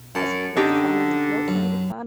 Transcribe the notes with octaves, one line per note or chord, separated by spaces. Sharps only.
F#2 A5
D3 C#4 D#4 G4
F#2